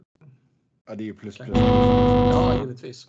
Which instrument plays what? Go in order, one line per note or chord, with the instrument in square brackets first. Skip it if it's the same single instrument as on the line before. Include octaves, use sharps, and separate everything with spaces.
[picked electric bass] G1 A2 [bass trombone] B3